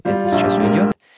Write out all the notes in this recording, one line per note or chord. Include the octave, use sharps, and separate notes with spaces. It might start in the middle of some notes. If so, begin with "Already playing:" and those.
G3 F4
F4
A#1
G4
G#2
A#4